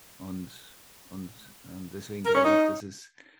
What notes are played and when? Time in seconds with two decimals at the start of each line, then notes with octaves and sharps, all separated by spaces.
2.26 A#4
2.35 C#4
2.44 D#4